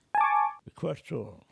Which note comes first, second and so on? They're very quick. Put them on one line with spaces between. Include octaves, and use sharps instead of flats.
G#5 A5 D6 C#6